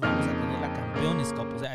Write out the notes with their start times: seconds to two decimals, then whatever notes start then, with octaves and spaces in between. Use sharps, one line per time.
0.02 F2 C#3 A#3 D#4 F6
0.94 C#3 A#3 C#4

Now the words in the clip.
vamos a tener la Campeones Cup. O sea,